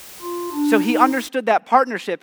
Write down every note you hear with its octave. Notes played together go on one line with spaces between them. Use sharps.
F4
D4
D#4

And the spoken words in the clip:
So he understood that partnership.